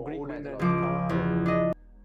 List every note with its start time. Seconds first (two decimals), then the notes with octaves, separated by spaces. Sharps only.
0.59 C#2 F3 D6
1.09 E2
1.46 D4 D#5